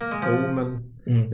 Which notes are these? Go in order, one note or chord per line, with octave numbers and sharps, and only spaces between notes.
A#3
G#3
F3